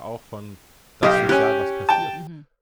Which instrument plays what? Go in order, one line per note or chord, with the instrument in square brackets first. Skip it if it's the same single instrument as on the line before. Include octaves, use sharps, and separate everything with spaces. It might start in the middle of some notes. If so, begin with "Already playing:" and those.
[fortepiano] B1 D#5 F5 [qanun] G4
[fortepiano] C#4 F#6 [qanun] G4
[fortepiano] G5 A5